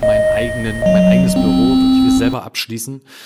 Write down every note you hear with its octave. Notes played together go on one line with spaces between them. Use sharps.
D#5
F#3
C4